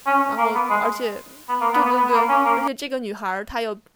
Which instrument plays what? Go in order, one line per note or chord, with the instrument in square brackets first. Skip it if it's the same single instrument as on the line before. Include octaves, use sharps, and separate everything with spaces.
[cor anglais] C#4
A#3
B3
G#3
B3
A#3
B3
B3
B3
A#3
C#4
A#3